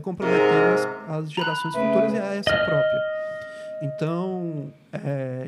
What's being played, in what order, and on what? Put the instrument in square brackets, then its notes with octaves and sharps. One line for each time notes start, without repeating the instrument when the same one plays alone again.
[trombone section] G#2 [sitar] C3 [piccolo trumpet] A#4
[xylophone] A#5 B5 F#6
[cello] C#3 A3 [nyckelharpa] B4 [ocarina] E5
[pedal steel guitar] D#5 F6